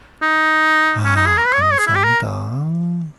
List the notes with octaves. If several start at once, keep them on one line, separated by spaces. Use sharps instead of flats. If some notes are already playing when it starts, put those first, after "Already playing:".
D#4
C#4
D#4
G#4
A#4
B4
C#5
D#5
C#5
G#4
E4
G4
A#4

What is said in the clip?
아, 감사합니다.